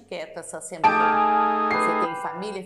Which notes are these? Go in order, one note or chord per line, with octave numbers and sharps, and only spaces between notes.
A3 D#4 G4 G#4 A5 D7
F5 G#5
G4 B4 C7